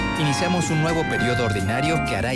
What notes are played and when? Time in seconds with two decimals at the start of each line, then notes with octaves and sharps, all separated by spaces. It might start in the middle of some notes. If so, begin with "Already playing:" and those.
Already playing: C#3 F3 A#3 C#4 F4 A#5
0.23 G#5
0.70 F3 A#3 F4 G5
1.18 F5
1.65 F3 G#3 D#4 F5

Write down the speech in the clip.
iniciamos un nuevo periodo ordinario que hará